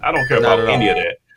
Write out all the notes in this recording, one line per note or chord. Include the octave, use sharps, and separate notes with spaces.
A6
A#4
F#5